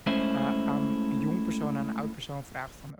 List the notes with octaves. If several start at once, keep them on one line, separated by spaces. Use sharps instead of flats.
G#3 A3 C#4 E4 C5 E5